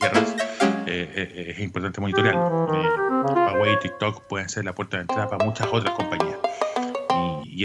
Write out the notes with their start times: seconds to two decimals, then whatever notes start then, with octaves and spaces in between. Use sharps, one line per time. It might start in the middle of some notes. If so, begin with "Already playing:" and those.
0.01 C#5 F5 C6
0.14 A3 A#3 E4 F4 G#4 A4
0.38 C#5 E5 G6 A#6
0.60 F#3 G#3 C#4 G4 F5
2.13 G4
2.32 F3
2.49 E3
2.67 D#3
2.83 A#4
2.97 G4
3.10 C4
3.23 C#3
3.35 F4
3.53 C5
3.66 C#5
5.09 C4
5.40 E5
5.63 G3
5.87 F4
6.00 D#4
6.20 G3
6.44 F5
6.61 D#5
6.76 B3
6.95 C#5
7.10 C4